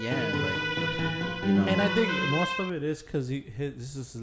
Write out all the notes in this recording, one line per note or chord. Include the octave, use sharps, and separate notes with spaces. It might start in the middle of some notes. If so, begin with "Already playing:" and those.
Already playing: B4
D#3
D3
D#3
E3
E3
F3
G3
F#3
F3 B4
F#3
C5